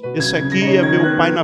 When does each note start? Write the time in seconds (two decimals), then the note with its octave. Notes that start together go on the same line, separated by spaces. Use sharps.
0.19 C#3 G#6
0.41 C#3
0.52 A#6
0.62 D#4
0.83 D#3 G#6
1.04 B3 F#6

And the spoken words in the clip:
Esse aqui é meu pai na